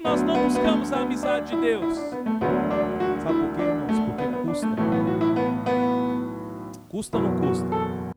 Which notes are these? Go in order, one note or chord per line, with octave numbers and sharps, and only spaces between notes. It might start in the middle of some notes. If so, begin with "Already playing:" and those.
D2 D3 F#3 B3
B3
B3
A3
B3
D4
E4
E4
D4
B3
A3
E1 D2 D3 F#3 B3
D4
F#4
E4
D4
A3
B3
B3
D4
A3
B1 A2 E3 A3
B3
F#4
E4
B3
B3
F#1 E2 B2 F#3 E4
F#4
A4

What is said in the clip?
nós não buscamos a amizade de Deus? Sabe por quê, irmãos? Porque custa. Custa ou não custa?